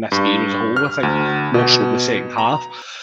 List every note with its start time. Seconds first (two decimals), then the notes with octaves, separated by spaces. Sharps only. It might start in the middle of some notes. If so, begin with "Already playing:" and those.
0.12 G2
0.77 F6
1.03 D2
1.54 B2
2.38 A#5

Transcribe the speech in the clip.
this game as a whole. I think more so in the second half.